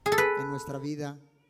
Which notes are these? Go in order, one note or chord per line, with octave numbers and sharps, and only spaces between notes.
G#4
A4
B4